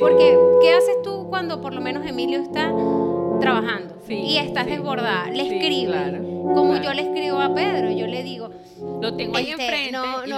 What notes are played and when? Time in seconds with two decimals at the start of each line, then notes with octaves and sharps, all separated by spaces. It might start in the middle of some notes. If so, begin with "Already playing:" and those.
Already playing: F#2 F3 G#4 B4
0.94 F3
0.99 G#2
1.73 D4 F#4
2.11 C#4 F4
2.51 F#2 C#3 F3 A3 C#4
3.29 F#3 A3
4.07 F2 D3 F3 A3 C#4
4.47 F#3 A3
4.85 F#3 A3
5.25 D4 F#4
5.65 F#2 F3
6.43 D4 F#4
6.82 D4 F#4
7.21 A2 F3
8.78 F2 C#3 F3 F4 G#4